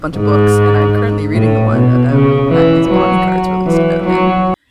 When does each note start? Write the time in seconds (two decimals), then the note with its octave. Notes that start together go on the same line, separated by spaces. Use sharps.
0.16 G#2
1.33 A2
1.72 B2
2.11 C#3
2.49 E3
2.88 F#3
3.66 E3
4.04 F#3